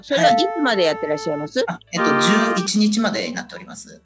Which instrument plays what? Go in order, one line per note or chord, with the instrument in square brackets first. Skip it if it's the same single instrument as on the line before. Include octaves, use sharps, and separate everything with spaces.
[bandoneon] A4 [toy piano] F5
[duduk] A#3 [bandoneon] F4 D#5 [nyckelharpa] G4